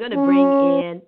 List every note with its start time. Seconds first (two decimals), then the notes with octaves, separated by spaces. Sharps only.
0.14 C#4